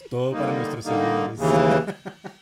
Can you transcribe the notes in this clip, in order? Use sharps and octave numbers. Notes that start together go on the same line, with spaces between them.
D3 G3 A#3 D#4
D3 G3 A#3 D#4
D#2 C#3 E3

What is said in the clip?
Todo para nuestros seguidores.